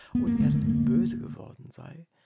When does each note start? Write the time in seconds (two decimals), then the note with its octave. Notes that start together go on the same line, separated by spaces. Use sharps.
0.15 B3
0.27 A#3
0.40 D3 A3
0.55 A#3
0.63 G2
0.69 A#3